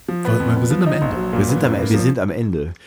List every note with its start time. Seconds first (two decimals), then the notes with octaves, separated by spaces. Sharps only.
0.08 F3
0.25 B3
0.40 F2
0.56 B3
0.70 F3
0.86 D#4
1.02 A#1
1.16 F#3
1.33 A#2
1.49 B3
1.63 F#2
1.79 A#3
1.94 F3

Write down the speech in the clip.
Weil wir sind am Ende. Wir sind am, wir sind am Ende.